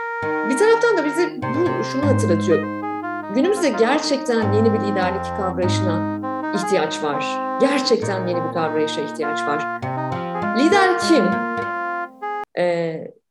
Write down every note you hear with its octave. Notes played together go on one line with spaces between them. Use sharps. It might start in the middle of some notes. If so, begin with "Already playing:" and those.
Already playing: A#4
D#3
C3 C5
A#2
C3
G#2
D#5
C5
G#4
F4
D#4
C4
F4
D#4
F4
D#4
D#4
G#2 C4
F2
G#2 D#4
C4
D#4
F4
G#4
D#4
C4
A#2 D#4
C4
C4
D#4
F4
C3 C4
D#4
F3 C4
G#4
G#3 F4
A#3
G#3
A#3
A#3
C4
G#4